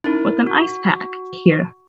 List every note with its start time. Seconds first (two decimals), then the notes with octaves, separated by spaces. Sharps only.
0.04 C#4 D#4 E4 A#4
0.47 F#4